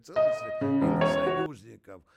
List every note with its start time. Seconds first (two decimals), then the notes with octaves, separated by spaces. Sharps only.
0.16 D#5
0.61 C#3
0.81 E1
1.01 C#5
1.27 F#4